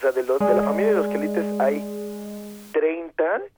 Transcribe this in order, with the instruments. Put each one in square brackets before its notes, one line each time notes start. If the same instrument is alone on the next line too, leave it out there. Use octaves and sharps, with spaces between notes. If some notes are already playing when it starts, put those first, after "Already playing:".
[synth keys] G#3 [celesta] D5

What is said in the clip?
sea, de, lo, de la familia de los quelites hay 30